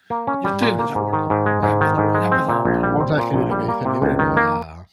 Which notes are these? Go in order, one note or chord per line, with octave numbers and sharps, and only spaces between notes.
A#3
C#4
G3
A#2
A#3
G#2
D#3
G#2
G#3
G#2
D#3
G#2
G#3
C4
A#2
A#1
G3
C4
A#2
A#1
G3
A#3
C3
C#2
D#3
A#3